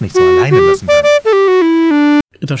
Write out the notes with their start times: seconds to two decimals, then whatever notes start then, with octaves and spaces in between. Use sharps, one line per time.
0.15 F#4
0.51 F#4
0.59 G4
0.88 D5
1.03 D5
1.25 A4
1.33 G4
1.48 F#4
1.62 E4
1.91 D4